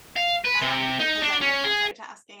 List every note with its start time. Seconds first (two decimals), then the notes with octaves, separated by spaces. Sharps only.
0.16 F5
0.45 B4
0.62 C3
1.00 D#4
1.23 D4
1.41 C#4
1.64 G#4